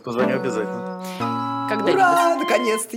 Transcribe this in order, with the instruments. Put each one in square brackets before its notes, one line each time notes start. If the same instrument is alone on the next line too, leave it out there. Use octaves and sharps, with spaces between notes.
[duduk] F#3 [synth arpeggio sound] G3 A3 D4 [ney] B4
[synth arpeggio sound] A#2 D#6 [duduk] C#4 [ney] B5 [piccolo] E6
[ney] F4 [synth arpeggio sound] G5 A#5
[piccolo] C6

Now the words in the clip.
Позвоню обязательно. Когда-нибудь. Ура! Наконец-то!